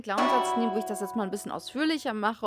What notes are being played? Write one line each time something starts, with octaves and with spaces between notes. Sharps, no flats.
F#3 G3 E4 F#4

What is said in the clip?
Glaubenssatz nehmen, wo ich das jetzt mal ein bisschen ausführlicher mache